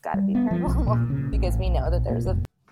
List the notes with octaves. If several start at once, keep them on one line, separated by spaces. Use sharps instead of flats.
G3
B3
F3
B1
A#2
C#3
A1
A#1
A#1
A#2
F1